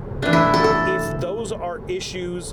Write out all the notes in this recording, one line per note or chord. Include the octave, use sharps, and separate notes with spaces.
E3 A3 D4
E4
A4
A4